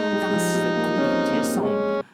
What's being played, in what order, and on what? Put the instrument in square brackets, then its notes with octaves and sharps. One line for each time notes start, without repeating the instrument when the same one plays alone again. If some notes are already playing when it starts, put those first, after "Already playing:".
Already playing: [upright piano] G#3 [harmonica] D#4
[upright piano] G3
G3
F3
G3
A#3
C#4
C4
A#3
G3
[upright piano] G#3 [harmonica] C#4